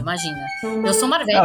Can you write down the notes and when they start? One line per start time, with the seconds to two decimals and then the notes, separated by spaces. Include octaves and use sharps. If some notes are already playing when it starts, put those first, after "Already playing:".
0.17 G5
0.47 C#7
0.63 A3
0.84 A4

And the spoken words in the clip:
imagina. Eu sou Marvel.